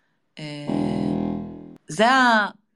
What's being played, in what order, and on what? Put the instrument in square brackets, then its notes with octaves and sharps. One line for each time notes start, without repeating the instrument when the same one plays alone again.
[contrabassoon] E1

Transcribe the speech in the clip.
אה, זה, ה,